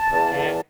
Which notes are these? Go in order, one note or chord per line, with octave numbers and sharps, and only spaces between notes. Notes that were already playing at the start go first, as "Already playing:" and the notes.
Already playing: A5
E2
E2